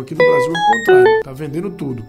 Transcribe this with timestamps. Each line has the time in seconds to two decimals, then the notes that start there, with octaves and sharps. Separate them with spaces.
0.20 B4
0.55 G#5
0.73 A#6
0.89 F#4
1.06 A4